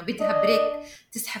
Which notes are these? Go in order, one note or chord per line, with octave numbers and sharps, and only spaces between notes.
D4 D#5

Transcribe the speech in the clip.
بدها بريك تسحب